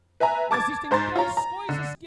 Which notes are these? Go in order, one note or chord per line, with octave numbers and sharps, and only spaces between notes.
B4 E5 G#5 A#5
A5 D6 G#6 A6
G#2 C5 A#5 C6 A6
F4 C#5 A#5
A#5
D3